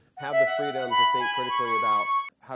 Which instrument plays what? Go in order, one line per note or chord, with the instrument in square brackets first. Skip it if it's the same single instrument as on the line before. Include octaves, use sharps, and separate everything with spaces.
[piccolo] F#5
E5
F#5
F#5
F#5
B5
G#5
B5
C#6
C#6